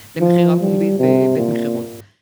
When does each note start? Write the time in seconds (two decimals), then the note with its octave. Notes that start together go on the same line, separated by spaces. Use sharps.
0.20 F3
0.61 G3
1.00 C3
1.38 A#2